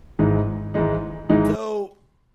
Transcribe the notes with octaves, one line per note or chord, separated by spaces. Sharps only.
G#1 G#2 E3 G#3 D#4
G#1 G#2 E3 G#3 D#4
G#1 G#2 E3 G#3 D#4